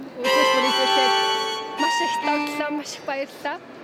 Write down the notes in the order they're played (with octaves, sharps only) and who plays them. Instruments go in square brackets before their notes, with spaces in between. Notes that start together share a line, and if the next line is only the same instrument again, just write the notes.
[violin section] G4 A4 [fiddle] C5 B5
[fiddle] C#6 F#6
A#5
D4